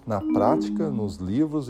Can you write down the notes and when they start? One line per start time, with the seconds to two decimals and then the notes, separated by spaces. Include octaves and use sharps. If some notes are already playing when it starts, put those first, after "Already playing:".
0.21 D#4
0.30 B3
0.38 G4
0.47 D#4
0.56 G#3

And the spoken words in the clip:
na prática, nos livros